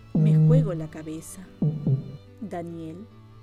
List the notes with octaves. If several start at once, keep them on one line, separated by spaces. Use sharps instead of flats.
D#3
D3
C3